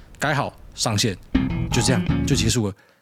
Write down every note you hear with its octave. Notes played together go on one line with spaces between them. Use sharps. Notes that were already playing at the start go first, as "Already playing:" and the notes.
E1 C2 A#2 C4
E1 A#1 E3
D1
F3 F#3
D2 A#2 F3 C#4
A#1 E2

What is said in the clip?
改好上线，就这样就结束了。